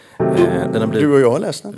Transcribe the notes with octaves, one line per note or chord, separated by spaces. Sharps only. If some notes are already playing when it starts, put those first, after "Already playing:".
C3 D#3 F#3 A3
F4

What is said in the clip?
Eh, blivit, du och jag har läst den?